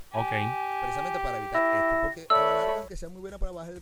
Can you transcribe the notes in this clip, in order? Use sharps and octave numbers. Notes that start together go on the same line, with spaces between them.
G4 G#5
E4 A#6
A3 C#5 D5 B5 E6